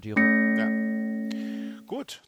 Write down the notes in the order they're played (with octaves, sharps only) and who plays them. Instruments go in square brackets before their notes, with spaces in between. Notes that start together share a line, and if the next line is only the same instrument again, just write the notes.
[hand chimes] A3 C#4 A#6 C#7